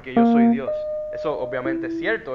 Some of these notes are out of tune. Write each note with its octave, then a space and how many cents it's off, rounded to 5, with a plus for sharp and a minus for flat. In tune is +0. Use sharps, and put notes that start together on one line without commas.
A#3 +0
D#5 -35
E4 +5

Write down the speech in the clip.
que yo soy Dios. Eso obviamente es cierto,